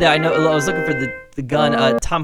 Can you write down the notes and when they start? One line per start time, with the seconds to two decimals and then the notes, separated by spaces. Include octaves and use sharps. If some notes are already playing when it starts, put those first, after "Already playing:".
Already playing: D#2 D#3 C4
0.09 F4
0.30 A#4
0.51 C5
1.52 A#2 A#3